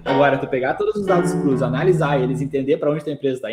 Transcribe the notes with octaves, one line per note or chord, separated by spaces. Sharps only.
B4 D5 E5 F5 G5 A#5
D3 E3 F3 F4 F#4
D#2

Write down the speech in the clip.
Agora, tu pegar todos os dados crus, analisar eles, entender para onde a empresa está